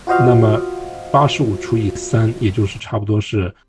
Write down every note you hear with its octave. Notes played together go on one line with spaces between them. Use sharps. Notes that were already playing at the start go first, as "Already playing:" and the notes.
F4 F#4 C5 D#5 F5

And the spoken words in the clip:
那么八十五除以三，也就是差不多是